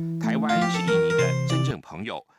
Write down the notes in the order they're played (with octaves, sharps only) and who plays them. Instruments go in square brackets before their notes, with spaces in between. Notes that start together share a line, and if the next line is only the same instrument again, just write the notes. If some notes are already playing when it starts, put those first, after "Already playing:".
Already playing: [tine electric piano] E3 E4
A3
[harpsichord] F4
[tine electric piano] F3
[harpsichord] G4
A4
[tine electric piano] E3 [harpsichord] A#4
[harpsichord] A#4
[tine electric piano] C3 [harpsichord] C5
[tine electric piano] C3 [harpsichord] D5